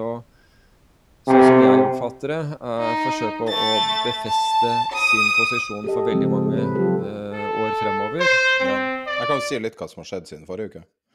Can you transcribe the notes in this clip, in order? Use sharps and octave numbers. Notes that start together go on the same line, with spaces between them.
C3
D#4
A3 A6
A5
D#6
G4 A4 D#5
C#3 E3 F3 G#3 C4
C#4 B4
F#3 F4 G4 A4
A4
C5
C4
D5